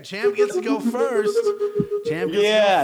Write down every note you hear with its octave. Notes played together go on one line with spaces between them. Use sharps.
G#4
G#4
F#4
C#4
A#3
A#4
G#4
G#4
A#4
G#4
G#4
G#4
G#4
A#4
A#4
G#4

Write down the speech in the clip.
Champ gets to go first. Champ gets Yeah.